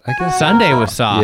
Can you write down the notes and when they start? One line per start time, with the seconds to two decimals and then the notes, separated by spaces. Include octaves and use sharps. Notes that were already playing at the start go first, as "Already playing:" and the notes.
0.08 G#5
0.19 F#4
0.45 A#4
0.71 E4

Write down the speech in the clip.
I guess Sunday was soft.